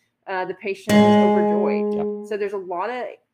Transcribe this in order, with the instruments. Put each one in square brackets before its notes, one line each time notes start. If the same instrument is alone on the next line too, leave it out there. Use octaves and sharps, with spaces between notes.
[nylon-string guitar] G#3